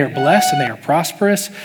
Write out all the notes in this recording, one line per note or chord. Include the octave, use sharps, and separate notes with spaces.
F#5